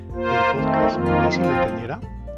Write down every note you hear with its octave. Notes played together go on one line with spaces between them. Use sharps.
A#3 F4 C5
D#3 A3 C4
F2 D#3 A#3 F4
F3 C4 F4